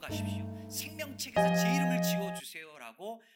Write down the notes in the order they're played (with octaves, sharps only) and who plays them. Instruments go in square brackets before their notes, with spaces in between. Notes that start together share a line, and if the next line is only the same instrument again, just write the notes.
[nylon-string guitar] G2 A3 D#4
[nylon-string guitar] F3 G4 F5 [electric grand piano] D#5 G#5